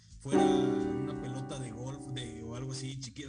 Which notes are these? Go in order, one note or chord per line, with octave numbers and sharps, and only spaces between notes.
G3 C#4 D#4 F#4 G4